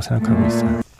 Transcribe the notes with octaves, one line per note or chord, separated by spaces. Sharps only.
A#2 A3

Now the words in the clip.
생각하고 있어요.